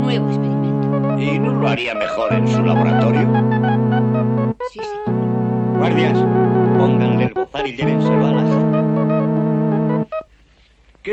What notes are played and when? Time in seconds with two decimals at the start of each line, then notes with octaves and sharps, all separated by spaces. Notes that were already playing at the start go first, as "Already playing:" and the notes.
Already playing: C#3 G#3
0.93 C#5
1.04 C#5
1.10 D#5
1.27 C#5
1.44 A4
1.62 A4
1.95 D#5
2.03 E5
2.10 D#5
2.21 D#5
2.30 B2 A3 E5
2.54 E5
2.76 G#5
2.92 F#5
2.99 E5
3.16 F#5
3.34 G#5
3.51 A5
3.63 F#5
3.68 G#5
3.92 F#5
4.14 D#5
4.38 C#5
4.60 B4
4.79 A4
4.83 G#4
5.07 B2 F#3 A3
5.75 F#4
5.86 G#4
5.95 F#4
6.04 G#4
6.15 F#4
6.26 G#4
6.35 F#4
6.44 G#4
6.55 F#4
6.66 G#4
6.75 F#4
7.13 E4
7.36 F#4
7.59 G#4
7.81 D#3 A4
7.86 A3
8.05 B4
8.16 A4
8.34 B4
8.51 C#5
8.73 D#5
8.96 C#5
9.10 D#5
9.20 C#5
9.37 E4
9.72 G#4
9.89 B4
10.12 D#5